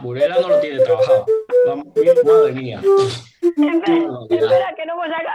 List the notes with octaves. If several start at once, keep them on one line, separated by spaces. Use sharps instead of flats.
D5
C5
D5
C5
B4
C5
C5
A4
B4
A4
C5
B4
A4
G4
F4
D4
E4
E4
F4
A4
C5